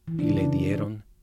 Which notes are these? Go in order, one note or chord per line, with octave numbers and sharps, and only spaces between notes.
E3
D4
C#3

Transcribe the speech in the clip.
Y le dieron